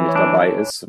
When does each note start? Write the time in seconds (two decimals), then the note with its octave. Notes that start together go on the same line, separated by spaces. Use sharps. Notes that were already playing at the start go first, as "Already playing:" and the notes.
Already playing: E3
0.08 C#5
0.16 D4